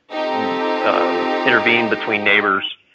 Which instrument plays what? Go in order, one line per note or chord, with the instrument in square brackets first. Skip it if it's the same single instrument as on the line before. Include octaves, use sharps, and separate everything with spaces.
[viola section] C4 F4 A4 [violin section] D#4 G4